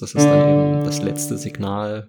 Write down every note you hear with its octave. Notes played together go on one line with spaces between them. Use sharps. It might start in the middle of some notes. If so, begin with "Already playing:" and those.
D3